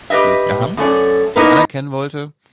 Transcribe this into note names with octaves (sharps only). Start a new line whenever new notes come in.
G4 B4 C5 D#5 E5
F#2 A3 C#4 D5
A#3 B3 D#4 E4 A#4 B4